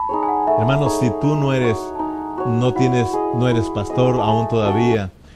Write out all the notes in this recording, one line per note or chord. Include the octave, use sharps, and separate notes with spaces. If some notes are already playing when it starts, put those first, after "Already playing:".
Already playing: A5 B5
D#4 G#4 C#5
G#5
F#5
A3 E5
D#4 G#4 C#5
D#4
F#4 C#5
A5
D#4 G#5
F#4 C#5
E4 F#5
G#4 D#5
E4
G#4 D#5
A5
A3 G#5
C#4 F#4 A4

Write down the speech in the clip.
hermano, si tú no eres no tienes, no eres pastor aún todavía,